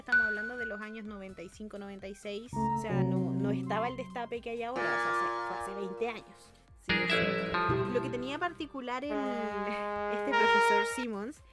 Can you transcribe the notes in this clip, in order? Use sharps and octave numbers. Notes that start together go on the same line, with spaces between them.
F#6
C#2 A3 A#5
C3 F#3
C6
A#2
F3 G3 D4 G#4 A#4
A1 E4 E5
G3
F3
B2 E4 G4
G#3
A#4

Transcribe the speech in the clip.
estamos hablando de los años 95, 96. O sea, no, no estaba el destape que hay ahora, o sea, se- fue hace 20 años. Sí, es cierto. Lo que tenía particular el este profesor Simmons